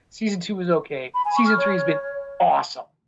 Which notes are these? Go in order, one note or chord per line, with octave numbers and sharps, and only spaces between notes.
B5
G#5
C#6
F6
C#5